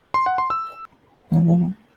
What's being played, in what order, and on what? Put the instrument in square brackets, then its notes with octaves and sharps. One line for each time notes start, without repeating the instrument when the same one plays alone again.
[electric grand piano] C6
F#5
C6
E6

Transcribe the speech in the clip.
嗯，